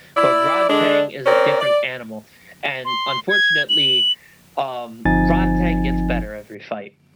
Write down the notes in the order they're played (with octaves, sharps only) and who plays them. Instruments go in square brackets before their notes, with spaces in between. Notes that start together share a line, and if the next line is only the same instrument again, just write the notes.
[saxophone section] E4 D5
D3 G#3 D4
C4 C#4 A#4 C5 D5
D5
[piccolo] C6
G#6
F#7
[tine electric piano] G1 F3 C4 D#4 G#5 A6